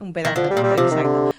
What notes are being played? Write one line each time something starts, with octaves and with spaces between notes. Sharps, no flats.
D#3
D3 F3
G3
A#2
G3
C3 F3
D#3
D3